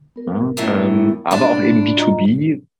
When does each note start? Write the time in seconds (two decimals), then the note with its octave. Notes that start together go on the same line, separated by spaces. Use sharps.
0.16 B3 A#4
0.57 F#2 A2 E3
1.31 D2 G#2 D4 B5
1.97 F4 D#5 A#5